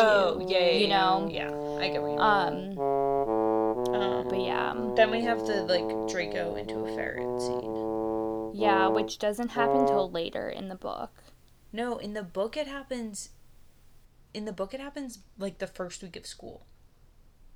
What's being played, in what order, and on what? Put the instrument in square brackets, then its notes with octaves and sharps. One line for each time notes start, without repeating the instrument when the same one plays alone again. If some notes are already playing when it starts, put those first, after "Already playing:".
Already playing: [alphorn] G#3
F#3
E3
D3
C#3
A2
B2
B2
B2
A2
A2
G#2
A2
B2
A2
A2
C#3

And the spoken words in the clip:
Oh yeah, yeah you yeah. know. yeah, I get what you mean. Um, um, but yeah, then we have the like Draco into a ferret scene. yeah, which doesn't happen till later in the book. No, in the book it happens. In the book, it happens like the first week of school.